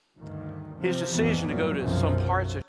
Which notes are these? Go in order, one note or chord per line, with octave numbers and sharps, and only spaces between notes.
D2 G2 D#3
C3 F3
F#1 E2 G#2 B2 E3 B3
G1 A#2 F#3
B1 F#2 C3 F3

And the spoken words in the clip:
His decision to go to some parts of